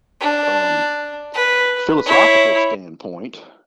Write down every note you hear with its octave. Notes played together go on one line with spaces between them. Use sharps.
D4
B4
E4 C#5